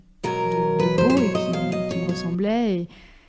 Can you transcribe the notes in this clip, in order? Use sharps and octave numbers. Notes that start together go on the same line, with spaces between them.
B2 F#3 A#4
B4
C5
C5
C#5
D#5
F5
D#5
C#5
C#5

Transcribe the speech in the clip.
de, beau et qui, me ressemblait,